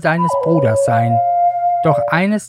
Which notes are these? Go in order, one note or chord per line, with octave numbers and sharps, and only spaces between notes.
B5
C#5
B4
C#5
F5
F5
D5